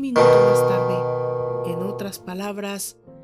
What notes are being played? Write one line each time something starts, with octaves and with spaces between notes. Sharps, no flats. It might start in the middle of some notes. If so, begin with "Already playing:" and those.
B2 D#3